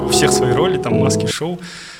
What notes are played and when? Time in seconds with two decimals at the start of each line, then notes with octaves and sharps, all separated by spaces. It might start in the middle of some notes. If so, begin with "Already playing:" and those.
Already playing: C#2 B2 G#3
0.13 F#4
0.32 G#4
0.51 F#4
0.64 F#4
0.71 G#4
0.90 G#2 E3 A3 A4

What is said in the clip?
у всех свои роли, там маски, шоу.